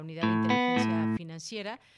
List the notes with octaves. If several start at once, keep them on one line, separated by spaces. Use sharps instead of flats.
A2
B3
A2